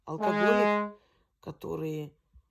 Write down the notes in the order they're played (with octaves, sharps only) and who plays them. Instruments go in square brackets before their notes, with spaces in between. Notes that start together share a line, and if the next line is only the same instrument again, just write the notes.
[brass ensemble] G#3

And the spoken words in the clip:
алкоголик, который